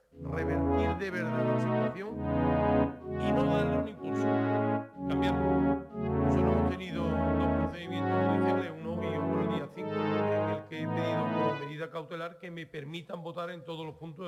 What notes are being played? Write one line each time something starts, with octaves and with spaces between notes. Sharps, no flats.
E2 C#3 E3
G#4
B2 A3 D#4
F#4
E2 C#3 G#3 B3 D#4
G#4
E2 C#3 G#3 F#4
A2 G#3 C#4 F#4
D#2 C#3 F#3 C#4
E2 C#3 F#3 A3 G#4
A4
E2 D#3 A3 C#4
G#2 F#3 C#4 F#4
F#2 E3 A3
G#4
G#2 D#3 G#3 D#4 A4
A2 E3 B3 D#4
B4